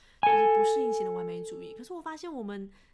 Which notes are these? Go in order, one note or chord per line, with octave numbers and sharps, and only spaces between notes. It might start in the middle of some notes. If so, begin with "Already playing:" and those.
A4 G#5